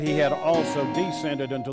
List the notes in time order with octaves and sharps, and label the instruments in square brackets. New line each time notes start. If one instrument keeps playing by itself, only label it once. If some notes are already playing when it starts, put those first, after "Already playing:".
[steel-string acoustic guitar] F#4 C#5
D#3 A#3 C4 C#4
F5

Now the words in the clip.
he had also descended into